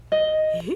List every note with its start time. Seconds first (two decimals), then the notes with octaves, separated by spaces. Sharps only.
0.12 D#5